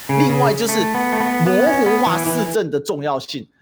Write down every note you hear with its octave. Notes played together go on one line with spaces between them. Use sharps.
C#3
C#3
A3
B3
A3
B3
B3
C#4
B3
E3
E3